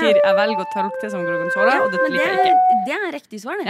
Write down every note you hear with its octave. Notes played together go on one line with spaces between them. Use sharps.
D5
A5
C5
F#5